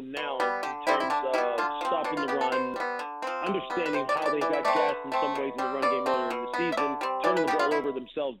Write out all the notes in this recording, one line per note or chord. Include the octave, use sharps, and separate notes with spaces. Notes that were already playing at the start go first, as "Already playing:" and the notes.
B2
G3 B3
D3 G4
G3 C4 E4
E4
D3 D4
G3 B3 E4
D3 F4
F3 C4
B2 D4
F4
B3 G4
A4
B2 C5
G3 B3
D3
F3 C4
C3
G3 B3
B4
C3 C5
D5
E3
A3
D5
E3 D5
E5
A3 C4 D5
B4
D3
A3 C4
B2
G3 C4
B2 D5
A3 C4
B2
B3
E5
D3 D5
G3 C4
E3 D5
B4
G3 B3 G4
F4
B2 E4